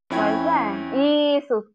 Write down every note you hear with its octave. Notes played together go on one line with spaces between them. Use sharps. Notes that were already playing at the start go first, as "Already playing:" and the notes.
F2 C#4 E4 G5 G#6